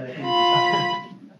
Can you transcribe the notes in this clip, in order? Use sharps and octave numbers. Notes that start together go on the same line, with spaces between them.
F4 B5